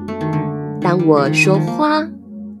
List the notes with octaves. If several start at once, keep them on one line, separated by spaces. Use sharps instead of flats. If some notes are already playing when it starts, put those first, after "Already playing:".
Already playing: D4
A3
D#3
D3
D#3
G3
F3
D#3
D#3
F3
A#3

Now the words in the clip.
当我说花，